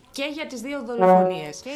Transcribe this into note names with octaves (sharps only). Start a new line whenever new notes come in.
F#3